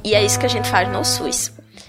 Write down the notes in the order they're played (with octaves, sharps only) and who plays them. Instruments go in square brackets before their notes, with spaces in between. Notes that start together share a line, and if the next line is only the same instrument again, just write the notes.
[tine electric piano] G#2 [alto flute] B3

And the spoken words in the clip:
E é isso que a gente faz no SUS.